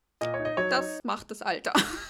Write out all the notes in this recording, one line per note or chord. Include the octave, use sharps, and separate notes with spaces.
A#2 D#5
C#5
D#4
D#5
F#3 C#5
D#4